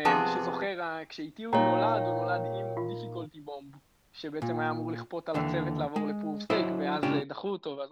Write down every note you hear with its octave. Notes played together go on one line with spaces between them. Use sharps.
F2 C3 B3 G#4 A5
A#2 D#4 C#5 G5 A#5
F4
A#2
D#2 D3 E3
G#3
F#3 E4 C5 C#5 D#5
C#3 G#3 C#4 D4 F4 G4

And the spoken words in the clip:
מי שזוכר, כשאיתיריום נולד, הוא נולד עם difficulty bomb, שבעצם היה אמור לכפות על הצוות לעבור ל proof of stake, ואז דחו אותו, ואז